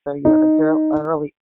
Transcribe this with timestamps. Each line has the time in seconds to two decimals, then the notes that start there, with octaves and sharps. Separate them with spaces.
0.25 D#4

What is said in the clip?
or your adult, early